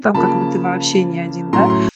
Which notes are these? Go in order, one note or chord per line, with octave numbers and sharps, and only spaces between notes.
C#3 F3 A#3 A5 B5
A2 F#3 A3 C#4 A#5 C6
C6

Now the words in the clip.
там как бы ты вообще не один, да.